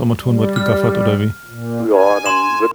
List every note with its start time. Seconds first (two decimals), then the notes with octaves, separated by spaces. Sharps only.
0.21 G3
0.56 F6
1.46 A#2
1.93 G#5
2.26 C6 E7